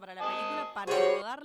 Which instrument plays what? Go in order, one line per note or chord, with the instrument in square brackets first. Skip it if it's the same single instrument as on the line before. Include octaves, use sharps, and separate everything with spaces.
[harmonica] D#5 G#5 A5
[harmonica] G3 F#4 C5 [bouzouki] G#4 C#5